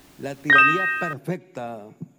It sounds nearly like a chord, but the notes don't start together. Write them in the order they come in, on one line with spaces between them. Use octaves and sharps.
A#6 G6 D#6 E7